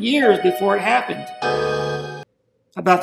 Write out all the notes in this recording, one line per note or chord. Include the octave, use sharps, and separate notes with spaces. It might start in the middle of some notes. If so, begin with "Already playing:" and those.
D#5 F#5
D2 G#2 B3 G#5 G6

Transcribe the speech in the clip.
years before it happened, about